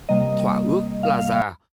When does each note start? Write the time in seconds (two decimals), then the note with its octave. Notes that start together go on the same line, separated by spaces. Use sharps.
0.09 C3 G3 A#3 D#5
1.03 F5
1.19 F5